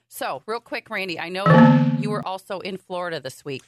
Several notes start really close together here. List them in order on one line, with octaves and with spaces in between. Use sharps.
E3 D3 A#3 B3